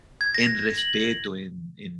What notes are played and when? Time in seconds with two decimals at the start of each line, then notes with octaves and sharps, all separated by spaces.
0.21 G#6
0.34 A#6
0.78 F#7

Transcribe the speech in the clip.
en respeto, en,